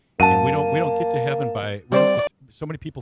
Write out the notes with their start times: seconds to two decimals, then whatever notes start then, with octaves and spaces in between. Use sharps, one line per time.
0.20 F#2 A#3 F#5 A5 D#7
1.92 G3 C4 C5 D5